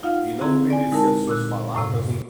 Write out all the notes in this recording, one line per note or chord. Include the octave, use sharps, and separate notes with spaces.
D#4 F4 F5 F#5 F6
D3 C4 E4 G#4 A#5
D5 G#5
G#3 D#4 E4 A#4 A5
A#2 E6 F#6
F#2 A2 C3